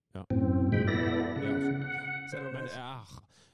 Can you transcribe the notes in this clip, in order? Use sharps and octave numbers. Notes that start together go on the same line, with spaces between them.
F#2 A2 C4
G2 B2 F3 G#3 G5 B5
B3 E4 A4 D5 B5 A#6
C#3 F#5
F#5
C5